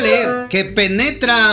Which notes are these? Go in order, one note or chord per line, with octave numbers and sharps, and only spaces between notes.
C#5
C5
F5
E5
B3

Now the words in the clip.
leer, que penetra